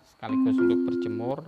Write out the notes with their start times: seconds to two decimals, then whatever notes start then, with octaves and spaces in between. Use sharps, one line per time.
0.29 C4
0.58 F4